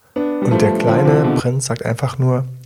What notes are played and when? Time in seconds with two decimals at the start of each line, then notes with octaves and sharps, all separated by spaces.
0.16 B3 D4
0.42 G3
0.51 F3 A3
0.87 D3 F3
1.05 C3 E3
1.24 B2 D3